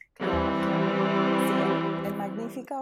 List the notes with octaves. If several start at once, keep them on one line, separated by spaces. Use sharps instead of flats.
E3 G3 C4